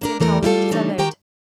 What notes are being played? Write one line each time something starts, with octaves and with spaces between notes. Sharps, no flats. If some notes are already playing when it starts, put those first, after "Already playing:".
A#3 D4 A#4
E2 E3 A3 A#4
G3 E4 F4 A4
C#3 E3 A3 D4 D#4
D#3 F#4 G4 G5 A#5